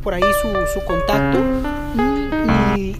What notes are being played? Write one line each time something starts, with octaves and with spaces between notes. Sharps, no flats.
D5
D5
C#5
C#3
C4
D4
G#4
D#4
C2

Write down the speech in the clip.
por ahí su, su contacto y,